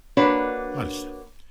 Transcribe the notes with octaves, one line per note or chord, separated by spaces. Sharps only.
A#3 D4 F#4 B4 C#5